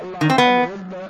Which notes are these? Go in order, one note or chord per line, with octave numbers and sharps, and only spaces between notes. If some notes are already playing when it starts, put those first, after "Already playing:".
D#3
C4
B3